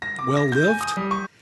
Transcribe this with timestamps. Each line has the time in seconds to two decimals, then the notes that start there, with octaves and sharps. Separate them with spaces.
0.02 A#6
0.19 D6
0.37 A#6
0.52 G6
0.68 G#5
0.81 D#6
0.97 G3
1.11 C#6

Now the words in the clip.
well lived.